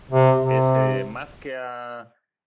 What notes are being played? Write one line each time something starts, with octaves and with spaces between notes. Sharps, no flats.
C3
C3